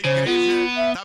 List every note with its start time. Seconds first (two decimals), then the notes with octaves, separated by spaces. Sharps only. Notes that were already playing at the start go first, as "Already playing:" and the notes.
0.04 C#3 C5
0.27 B3 F4
0.77 E5